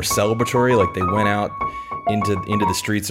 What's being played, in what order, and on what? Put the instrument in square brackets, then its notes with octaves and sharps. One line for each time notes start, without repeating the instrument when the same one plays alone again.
[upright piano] C#6
C#6
A#5
B5
C#6
D#6
C#6
B5
C#6
C#6
C#6
F5
C#6
C#6
C#6
A#5
B5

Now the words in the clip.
celebratory. Like they went out into into the streets